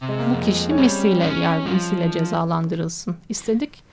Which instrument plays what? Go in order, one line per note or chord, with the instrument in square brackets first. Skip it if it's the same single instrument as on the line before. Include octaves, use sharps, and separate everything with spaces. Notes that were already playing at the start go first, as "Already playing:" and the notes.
Already playing: [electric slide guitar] C3
[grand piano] G#3
A#3
[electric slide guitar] F2
[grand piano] G#3
C#4
[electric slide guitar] G3 [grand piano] C4
[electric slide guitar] C#4
F3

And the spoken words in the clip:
bu kişi misliyle yar, misliyle cezalandırılsın istedik.